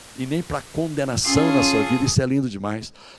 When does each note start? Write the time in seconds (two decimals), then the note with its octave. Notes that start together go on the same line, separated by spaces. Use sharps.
1.26 C#4 F4 G#4 A4 D#6